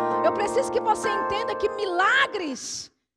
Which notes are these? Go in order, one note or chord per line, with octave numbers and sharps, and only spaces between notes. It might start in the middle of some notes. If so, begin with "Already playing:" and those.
Already playing: A#2 A3 D#4 F4 G4
A4 C5
A4 C5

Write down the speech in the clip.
eu preciso que você entenda que milagres